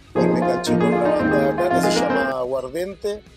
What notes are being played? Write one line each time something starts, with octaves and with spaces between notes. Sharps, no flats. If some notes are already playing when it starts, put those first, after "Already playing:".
F3 A#3 D#4 G#4 C5
F4
A#2 F3 A#3 D#4
G#4
F4
D#4
D#2 D#3 G#3 C4 D#4
G#4
F4
F3 C4 D#4 F4 A#4
G#3
A#3
C4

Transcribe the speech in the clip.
Y me enganché con una banda acá que se llama Aguardente.